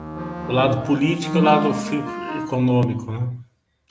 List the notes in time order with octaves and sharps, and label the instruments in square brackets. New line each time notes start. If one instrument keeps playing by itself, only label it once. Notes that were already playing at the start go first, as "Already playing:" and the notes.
Already playing: [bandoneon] D#2
F3
D#2
D#3
D#3
D#3
D#3
[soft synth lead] F3
[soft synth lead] G#3 [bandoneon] F4
[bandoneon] A#3
A#3
F4
D#4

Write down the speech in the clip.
o lado político e o lado econômico, né?